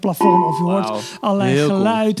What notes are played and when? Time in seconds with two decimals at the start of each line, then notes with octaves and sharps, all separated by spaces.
0.21 F4 G4 A5 B5 C6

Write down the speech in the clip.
plafond. Of je hoort allerlei geluid